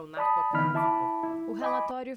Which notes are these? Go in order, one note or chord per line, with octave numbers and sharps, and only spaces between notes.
D5 A5 B5 D#6
D3 E3 B3 D#4 B5 F6
E4 E5 A5 B5 D6
E4
D#5 G#5 B5 D6